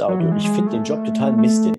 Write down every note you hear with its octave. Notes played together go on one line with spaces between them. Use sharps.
F#3
E3
G#3
G#3
A3
A3